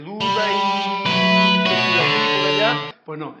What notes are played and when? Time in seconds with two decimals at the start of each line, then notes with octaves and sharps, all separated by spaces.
0.21 G3 B5
1.06 F#3 A3 B4 E5
1.66 B3 F#4 C#5
2.00 D3 A4